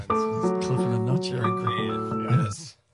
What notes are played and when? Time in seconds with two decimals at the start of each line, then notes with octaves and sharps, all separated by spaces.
0.10 A3 D6
0.43 F#3
0.77 F#3
1.10 F#3
1.44 F#3 D6
1.67 D6
1.78 A2
1.89 E6
2.11 A2 E6
2.28 E6